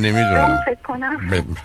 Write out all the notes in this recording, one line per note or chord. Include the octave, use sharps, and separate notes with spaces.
F5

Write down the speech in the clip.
نمی‌دونم. به اون فکر کنم؟ به,